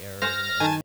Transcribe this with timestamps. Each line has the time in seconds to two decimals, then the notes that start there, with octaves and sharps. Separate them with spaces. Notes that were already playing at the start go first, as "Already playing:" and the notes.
0.22 C5 F#5 G#5 F6 A#6
0.60 D#3 G#5 A5